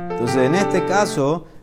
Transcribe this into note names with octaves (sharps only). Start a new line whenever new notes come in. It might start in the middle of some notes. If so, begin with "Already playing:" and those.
Already playing: F3
A4
C3 G4
A4
G4
G4
D4 A4
A4
A3 A4